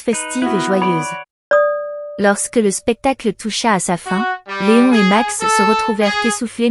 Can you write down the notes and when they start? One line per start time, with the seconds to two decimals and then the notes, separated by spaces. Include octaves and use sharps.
0.13 D#4 B4
0.42 B3 E4 F#4 A#4 B4
0.82 C#5 D5 F#5 B5
1.51 D5 D#6
4.07 F#4
4.48 G3
4.92 G#4
5.40 A4
6.01 G#4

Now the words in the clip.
festive et joyeuse. Lorsque le spectacle toucha à sa fin, Léon et Max se retrouvèrent essoufflés